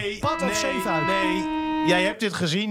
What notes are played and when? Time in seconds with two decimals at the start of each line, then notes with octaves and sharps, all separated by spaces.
0.23 E4
0.88 E4
1.23 D#4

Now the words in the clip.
Nee, pad of nee, Zeefuik? Nee, jij hebt dit gezien.